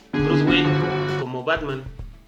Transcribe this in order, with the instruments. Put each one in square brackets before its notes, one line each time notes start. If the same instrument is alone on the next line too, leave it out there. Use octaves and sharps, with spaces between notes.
[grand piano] D3 [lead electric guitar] G#4
[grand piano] D3
[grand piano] D3 [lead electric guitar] F#4
[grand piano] G1
G1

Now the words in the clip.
Bruce Wayne como Batman.